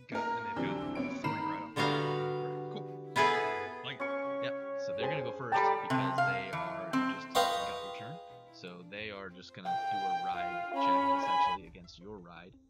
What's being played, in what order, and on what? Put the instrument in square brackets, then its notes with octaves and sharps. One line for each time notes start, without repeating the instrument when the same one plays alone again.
[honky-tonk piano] A#3 A#4
D3 E3 F#3 G3 C4 D4
B3 C4 C#5 D7
D#3 A#3 A#5 B5 C7 E7
[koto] D3 G3 B3 F#4 F5 A#5
B3 E4 G#4 A4 B4
[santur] C#4 C#6 [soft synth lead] C#5
[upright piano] G#4 C5 G#5
[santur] G3 D5 A5 [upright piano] A4 A#5 [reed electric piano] G5
[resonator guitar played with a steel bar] C3
F5
E3
C4
[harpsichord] F4 B4 D#5 G5 C6 C#6
[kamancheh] G5
F4
C#4 B5
G#5 B5